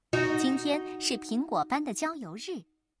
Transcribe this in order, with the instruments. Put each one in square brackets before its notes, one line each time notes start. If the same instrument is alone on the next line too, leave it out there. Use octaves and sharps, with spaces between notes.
[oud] D#4 F#4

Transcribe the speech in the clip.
今天是苹果班的郊游日，